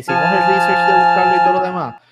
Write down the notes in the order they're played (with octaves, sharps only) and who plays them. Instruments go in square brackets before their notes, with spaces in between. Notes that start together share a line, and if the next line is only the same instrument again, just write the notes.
[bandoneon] F3 A5 F6 [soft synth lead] G#5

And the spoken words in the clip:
hicimos el research de buscarlo y todo lo demás.